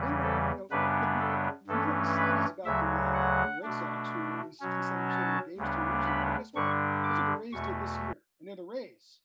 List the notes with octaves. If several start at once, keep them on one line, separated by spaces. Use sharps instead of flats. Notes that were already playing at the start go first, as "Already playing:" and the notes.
Already playing: E2 C#3 E3 G3
A4
F#2 C#3 G3 B3 D4 B4
A4
G2 E3 A3 C#4 A4
B4
D2 C#3 F#3 E5
F#5
B2 A3 D4
B2 F#3 C#4
A5
D2 C#3 G3 B3 D4
B5
G2 D3 G3 D4 C#6
D6
E2 B2 A3 C#6